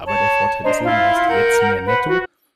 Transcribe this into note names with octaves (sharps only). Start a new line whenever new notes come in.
C#5 A5
D4 C5 D#5 A#5
E4 F4 F5 C6
A#4 F#5 G6 G#6
B4 C5 F#5
F#4